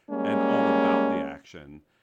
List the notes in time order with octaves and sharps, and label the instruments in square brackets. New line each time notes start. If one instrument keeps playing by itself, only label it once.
[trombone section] G3 G#3 A#3 C#4